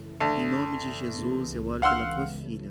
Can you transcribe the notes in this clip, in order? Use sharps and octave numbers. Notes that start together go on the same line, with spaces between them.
D2
F5 F#5 C6 E6 F6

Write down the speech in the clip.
em nome de Jesus, eu oro pela tua filha,